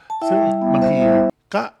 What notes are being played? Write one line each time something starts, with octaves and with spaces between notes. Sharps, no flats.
A5
E4 E5 G5
G3
B3
G3 C5 E5
E4